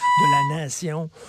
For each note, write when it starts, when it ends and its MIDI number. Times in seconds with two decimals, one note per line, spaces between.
0.02 0.51 83